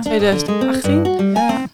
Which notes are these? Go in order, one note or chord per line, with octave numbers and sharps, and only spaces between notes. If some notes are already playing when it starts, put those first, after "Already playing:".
D4
G#2
D3
G#3
C4
G2
F#4
G3
G#5
C4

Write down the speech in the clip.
2018. Ja.